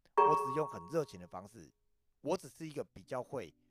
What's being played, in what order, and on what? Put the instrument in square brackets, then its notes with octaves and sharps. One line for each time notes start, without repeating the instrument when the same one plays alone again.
[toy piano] G#4 A#5 C#6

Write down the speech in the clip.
我只用很热情的方式。我只是一个比较会